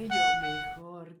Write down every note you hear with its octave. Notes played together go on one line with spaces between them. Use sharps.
F#5
F#5